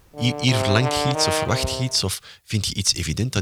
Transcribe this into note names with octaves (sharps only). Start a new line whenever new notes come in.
D3
C3
D3
D#3
C3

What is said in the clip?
Hier, hier verlangt je iets of verwacht je iets of vind je iets evident dat